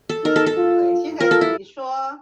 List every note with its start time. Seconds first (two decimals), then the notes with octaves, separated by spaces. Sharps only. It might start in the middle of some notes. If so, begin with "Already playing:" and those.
0.09 A4
0.25 D#4 A#4
0.36 A4
0.46 A4
0.57 F4
1.20 F4 A#4
1.31 A4
1.41 E4